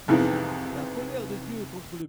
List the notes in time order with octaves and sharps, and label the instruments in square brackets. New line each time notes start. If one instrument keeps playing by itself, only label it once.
[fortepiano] C2 F2 G#2 E3 B3